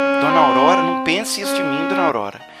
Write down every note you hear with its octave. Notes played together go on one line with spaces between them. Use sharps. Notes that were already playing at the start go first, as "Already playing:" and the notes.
Already playing: C#4
C4
C#4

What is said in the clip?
Dona Aurora, não pense isso de mim, Dona Aurora.